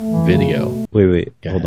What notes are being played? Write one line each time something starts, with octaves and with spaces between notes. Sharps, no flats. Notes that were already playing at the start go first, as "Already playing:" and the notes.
Already playing: A3
E3
C#3
B2